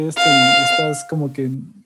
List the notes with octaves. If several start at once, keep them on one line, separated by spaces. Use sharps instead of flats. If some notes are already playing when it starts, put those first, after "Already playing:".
F5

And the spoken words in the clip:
esto y estás como que